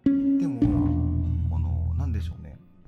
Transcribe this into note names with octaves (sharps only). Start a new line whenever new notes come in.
C#4
E1 A#1 D4